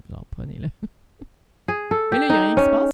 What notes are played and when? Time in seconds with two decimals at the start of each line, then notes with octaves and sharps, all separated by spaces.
1.68 G#4
1.91 A4
2.12 G4
2.30 D#4
2.57 C#4